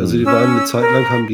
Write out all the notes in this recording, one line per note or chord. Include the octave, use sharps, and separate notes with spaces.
C#4 E6
A#4